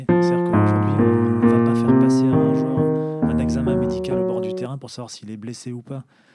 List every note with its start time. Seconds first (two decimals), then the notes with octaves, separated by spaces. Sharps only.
0.09 F3
0.53 G#2
0.99 A#2
1.43 A#2
1.88 C3
2.33 D#3
2.77 D#3
3.22 D#2
3.66 F#3
4.11 F#3